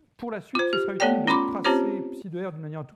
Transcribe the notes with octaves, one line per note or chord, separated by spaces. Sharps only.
F4 C5
G4
A3 B3 A4 C#5 D5 G5
C#4 F4 B5 C6 D6
C4 C#4 F4 G4 C5 C#5